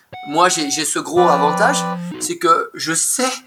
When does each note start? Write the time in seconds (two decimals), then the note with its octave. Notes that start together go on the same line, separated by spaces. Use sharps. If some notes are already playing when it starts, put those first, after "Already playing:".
0.14 F#5
1.17 F3 C4 B4 D5
2.12 D#4 F#4